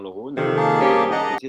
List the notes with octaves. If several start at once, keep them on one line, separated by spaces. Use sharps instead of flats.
F2 C3 D#3
A#3 G#4 A5
G3 C#4 G4
D#5 F#5 A5 A#5